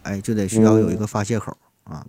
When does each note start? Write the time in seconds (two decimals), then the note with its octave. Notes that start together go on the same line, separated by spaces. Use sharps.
0.53 A2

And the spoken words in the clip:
哎，就得需要有一个发泄口啊。